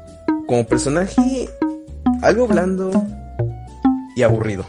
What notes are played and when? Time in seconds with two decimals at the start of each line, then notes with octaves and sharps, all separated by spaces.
0.28 D#4
0.72 D#4
1.18 B3
1.62 D#4
2.06 B3
2.50 G#3
2.95 G#3
3.39 A#2
3.85 C4
4.29 A#2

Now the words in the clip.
como personaje algo blando y aburrido,